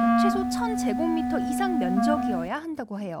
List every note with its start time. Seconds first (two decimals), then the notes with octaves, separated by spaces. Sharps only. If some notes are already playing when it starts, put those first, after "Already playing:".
Already playing: A#3
0.32 B3
1.96 A#3
2.16 B3